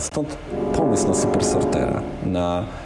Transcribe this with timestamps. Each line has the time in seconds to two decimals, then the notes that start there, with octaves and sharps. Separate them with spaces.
0.48 F#2 B2 D3 G3 G#3 F4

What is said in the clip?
Stąd pomysł na supersortera, na